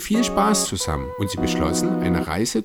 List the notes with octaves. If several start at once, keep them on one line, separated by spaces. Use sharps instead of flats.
F#3 C#4 G#4 C#5 D#5
B4
F3 B3 D#4 F#4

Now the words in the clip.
viel Spaß zusammen und sie beschlossen, eine Reise